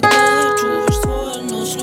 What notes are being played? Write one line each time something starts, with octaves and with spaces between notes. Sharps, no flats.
G#4